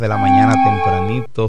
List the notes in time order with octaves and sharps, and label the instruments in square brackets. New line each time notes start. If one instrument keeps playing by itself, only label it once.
[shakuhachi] C4 [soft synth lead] G5 [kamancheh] G#5 C#6
[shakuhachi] A4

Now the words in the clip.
de la mañana tempranito,